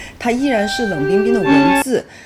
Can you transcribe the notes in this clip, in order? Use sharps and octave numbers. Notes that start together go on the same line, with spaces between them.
G5
G4
C#4 A5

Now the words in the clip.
它依然是冷冰冰的文字，